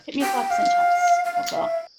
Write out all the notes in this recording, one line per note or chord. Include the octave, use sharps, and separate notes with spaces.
G5
G5
F5
F5
F5
E5